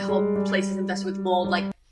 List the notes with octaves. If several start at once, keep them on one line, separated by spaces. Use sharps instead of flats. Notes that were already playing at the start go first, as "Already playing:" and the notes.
Already playing: G3
G#3
G3
G3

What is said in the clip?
whole place is infested with mold. Like